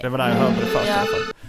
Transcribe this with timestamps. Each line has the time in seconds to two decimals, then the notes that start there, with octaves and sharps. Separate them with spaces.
0.17 F#3 A3 A#3 C4 G#4 F5
0.49 A4 A5 D#6 E6 F#6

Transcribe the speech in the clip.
Det var där jag hörde det först Ja. i alla fall.